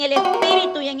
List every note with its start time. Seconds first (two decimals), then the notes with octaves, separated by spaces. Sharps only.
0.16 G4
0.25 F#4
0.34 A#4
0.42 E4
0.51 F#4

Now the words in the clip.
el Espíritu y en